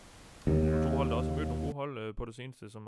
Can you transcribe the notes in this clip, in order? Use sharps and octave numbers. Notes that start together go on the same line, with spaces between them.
D#2